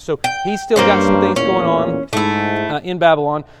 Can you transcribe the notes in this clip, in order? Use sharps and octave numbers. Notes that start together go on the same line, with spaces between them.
G5
G2 A#3 C4 C#4
A1 E2 A#2 C#4
G#2 A3 E4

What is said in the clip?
So he's still got some things going on. Uh, in Babylon.